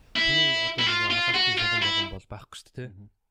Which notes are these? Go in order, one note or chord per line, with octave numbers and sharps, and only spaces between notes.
E4
E4
F4
F4
F#4
F4
E4